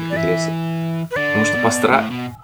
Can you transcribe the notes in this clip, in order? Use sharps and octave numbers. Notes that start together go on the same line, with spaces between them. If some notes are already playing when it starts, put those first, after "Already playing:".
Already playing: E3
D5
E5
B4
D3 D5
B2
A2
B2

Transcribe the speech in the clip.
их интересы. Потому что пастора